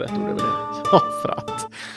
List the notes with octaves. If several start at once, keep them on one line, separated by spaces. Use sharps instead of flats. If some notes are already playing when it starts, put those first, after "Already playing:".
G#3
D4
D5
A4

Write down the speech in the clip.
rätt ord jag ville ha för att.